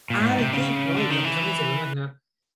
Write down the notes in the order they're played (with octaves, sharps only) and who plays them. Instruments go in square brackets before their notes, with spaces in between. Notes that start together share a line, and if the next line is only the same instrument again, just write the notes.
[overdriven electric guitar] A#2
A2
G#2
C3
C#3
D3
D#3
E3